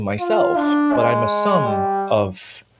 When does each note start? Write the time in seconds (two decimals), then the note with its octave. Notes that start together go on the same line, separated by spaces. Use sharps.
0.20 F4
0.57 D4
0.94 G#3
1.66 G3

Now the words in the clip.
myself, but I'm a sum of